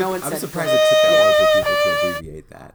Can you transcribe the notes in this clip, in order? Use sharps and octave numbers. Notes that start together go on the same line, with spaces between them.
D#5
D5